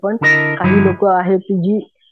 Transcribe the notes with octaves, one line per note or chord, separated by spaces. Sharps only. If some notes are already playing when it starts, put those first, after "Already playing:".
D3 D4 E4 A#4 D#5
G2 D3 F3 F#3 D#4 E4